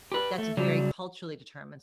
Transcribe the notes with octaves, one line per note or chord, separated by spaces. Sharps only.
G4 B4
A3
C#3 F#3 G3